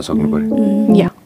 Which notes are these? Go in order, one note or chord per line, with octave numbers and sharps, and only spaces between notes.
A3
C#4
F3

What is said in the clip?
सक्नु पऱ्यो। या